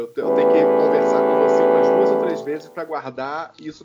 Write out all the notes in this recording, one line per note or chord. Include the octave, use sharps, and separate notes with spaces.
E2 A3 C#4 G4 B4